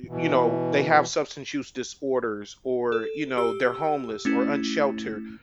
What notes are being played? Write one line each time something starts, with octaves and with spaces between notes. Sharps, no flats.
B2 E3
A4
G4 E6
A3 C#4 E4